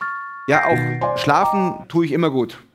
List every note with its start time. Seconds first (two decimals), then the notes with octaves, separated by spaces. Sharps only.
0.01 C#6 F6 A6
0.52 F5 G6 A6 A#6 C7 D7
0.71 B2 D#3
1.01 C5 D5 G#5 C6
1.43 D#5 G5 A#5 D6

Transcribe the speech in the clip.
ja auch schlafen tue ich immer gut.